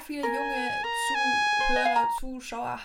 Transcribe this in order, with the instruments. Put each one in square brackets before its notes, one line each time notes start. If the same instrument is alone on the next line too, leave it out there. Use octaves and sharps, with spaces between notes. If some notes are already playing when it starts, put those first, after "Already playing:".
[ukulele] A#4 [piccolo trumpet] G#5
[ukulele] A#4 [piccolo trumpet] A#5
[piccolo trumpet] G#5
[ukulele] C5
D#5
F5
A#5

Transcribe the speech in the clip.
viele junge Zuhörer, Zuschauer